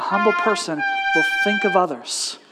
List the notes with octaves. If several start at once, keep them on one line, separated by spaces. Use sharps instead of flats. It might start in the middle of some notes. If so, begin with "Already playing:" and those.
F4
G5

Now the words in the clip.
humble person will think of others,